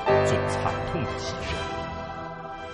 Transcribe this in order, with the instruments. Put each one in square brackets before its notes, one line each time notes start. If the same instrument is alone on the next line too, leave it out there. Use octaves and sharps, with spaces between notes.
[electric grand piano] G1 G4 D#5 A5